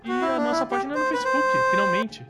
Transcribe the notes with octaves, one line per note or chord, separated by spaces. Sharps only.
F#4
E4
D4
E4
G4
C5
B4
C5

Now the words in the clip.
E a nossa página é no Facebook, finalmente.